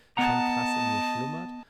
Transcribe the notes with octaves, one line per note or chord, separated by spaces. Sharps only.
B3 D#5 F#5 A5 A#5